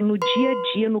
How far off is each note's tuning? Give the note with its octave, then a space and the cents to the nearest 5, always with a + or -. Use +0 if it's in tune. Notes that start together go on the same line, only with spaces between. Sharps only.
B4 +0 C6 -45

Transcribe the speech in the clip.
no dia a dia, no